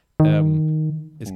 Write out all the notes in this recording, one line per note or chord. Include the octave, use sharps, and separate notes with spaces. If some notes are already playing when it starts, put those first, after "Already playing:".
D#3